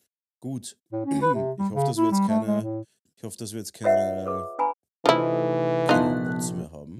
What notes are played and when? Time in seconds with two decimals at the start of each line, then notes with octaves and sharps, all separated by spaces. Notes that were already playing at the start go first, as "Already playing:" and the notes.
0.92 A2
1.06 C#4
1.22 B4
1.34 C3
1.58 G3
1.73 C#3
1.97 E4
2.11 G3
2.28 A3
2.46 G#3
2.61 A2
3.84 F4 B4 C#5 D#5 E5 F#5
4.26 G#4 B4 D6
4.59 D4 B4 G#5 A#5 B5
5.06 C3 E3 F3 A3 D#4 E4
5.89 A#1 B3 D#4 F4 A5 F#6